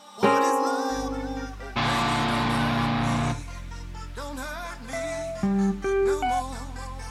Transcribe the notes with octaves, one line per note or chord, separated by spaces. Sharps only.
C4 C#4 G#4 A#4
A#2 D3
E5
G3
G4
F#5